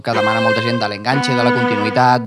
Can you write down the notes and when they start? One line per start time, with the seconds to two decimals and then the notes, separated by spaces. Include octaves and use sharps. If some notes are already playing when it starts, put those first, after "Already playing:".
0.15 C5
1.13 B3